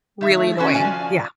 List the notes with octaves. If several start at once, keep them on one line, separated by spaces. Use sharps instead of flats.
D#3 E5
C#4 F#4 A4 C5
F3 D5 F5 G#5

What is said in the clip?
really Uh, annoying. yeah.